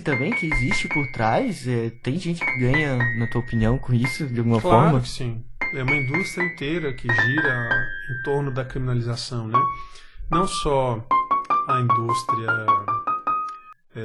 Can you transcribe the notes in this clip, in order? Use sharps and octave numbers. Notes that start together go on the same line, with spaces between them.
C7
C#7
C7
C7
C#7
C#7
C7
B6
A#6
C7
C7
C#7
C7
B6
A#6
A6
G6
G#6
G6
C#6
D6
C6
C#6
D6
D#6
C#6
C6
C#6
F6
C#6
D6
D#6
D#6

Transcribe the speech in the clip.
também que existe por trás. É, tem gente que ganha, na tua opinião, com isso, de alguma claro forma? Claro que sim. É uma indústria inteira que gira em torno da criminalização, né? Não só a indústria é,